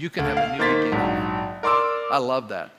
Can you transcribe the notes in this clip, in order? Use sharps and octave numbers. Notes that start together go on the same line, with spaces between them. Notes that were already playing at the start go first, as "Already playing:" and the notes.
D2
F5
D#3 A#3 C5 A6 B6
A#1 G#2 F#3
A#4 D5 C6 D6 E6